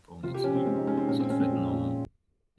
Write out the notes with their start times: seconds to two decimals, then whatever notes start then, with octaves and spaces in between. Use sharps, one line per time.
0.23 C3 F4
0.34 G4
0.44 F3 C#4
0.55 C4
0.66 G#3 C4
0.76 D#4
0.87 G#3 C#4
0.97 C4
1.08 A#2 C#4
1.19 C4
1.29 A#2 C#4
1.40 C4
1.51 A#2
1.72 A#2